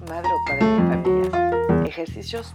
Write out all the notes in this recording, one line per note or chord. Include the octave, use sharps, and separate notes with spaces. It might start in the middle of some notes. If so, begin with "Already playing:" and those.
A#5
C7
A3
F2
F#3
F4
A#4
E2